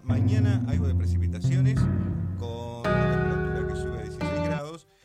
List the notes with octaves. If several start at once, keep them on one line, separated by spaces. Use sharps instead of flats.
G2 A#2 B3 C4
F2
C3
A1 F#2
E1 B1 B2 D#3 F#3 G#3 F#4
F2 E3 F#3 D4